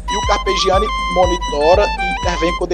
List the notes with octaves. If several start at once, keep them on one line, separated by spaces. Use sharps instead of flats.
B5
C6
C6
D6
D6
D6
C6
B5
B5
A5
A5
G5
B5
C6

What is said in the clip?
e o Carpegiani monitora e intervém quando